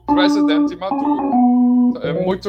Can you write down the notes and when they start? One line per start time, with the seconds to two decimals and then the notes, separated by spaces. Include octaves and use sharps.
0.09 D4
0.91 C#4
1.05 D4
1.19 C#4
1.32 B3
2.04 E3
2.16 F#3